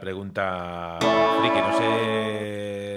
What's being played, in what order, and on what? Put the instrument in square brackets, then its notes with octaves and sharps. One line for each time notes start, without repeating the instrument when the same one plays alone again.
[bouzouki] A3 [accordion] C#4 E4 D5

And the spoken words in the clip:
pregunta friki. No sé,